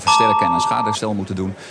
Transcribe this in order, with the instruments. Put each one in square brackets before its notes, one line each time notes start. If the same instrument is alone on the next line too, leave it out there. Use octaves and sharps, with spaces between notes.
[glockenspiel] A5 A#5 D6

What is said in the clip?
versterken en een schadeherstel moeten doen,